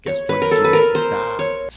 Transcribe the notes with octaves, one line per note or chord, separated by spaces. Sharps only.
C#5
B4
A#4
A4
B4
A#4
C5
C#5